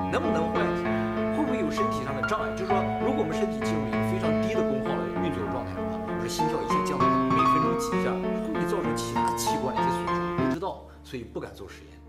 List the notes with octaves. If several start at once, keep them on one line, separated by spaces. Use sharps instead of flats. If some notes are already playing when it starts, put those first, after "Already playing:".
Already playing: F#2
A3
F3
A2
A3
A3
A2 C#6
A2
F6
A3
A2 F#5
A3
A3
A2
A2
A3
A3
F3
F#2
F#2
A3
F3
A#3 A5
F#3 C6
C3 C#6
C3 C#6
D#6
C#6
A#3
F#3
A3
F3
A#2
A#2 A#5
A3 A5
F3 A#5
F3 C6
C3